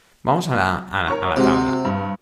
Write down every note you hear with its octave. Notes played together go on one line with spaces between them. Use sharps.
A#4 C#5 C#6
C3 G#3 F#4
G2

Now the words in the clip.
Vamos a la tabla.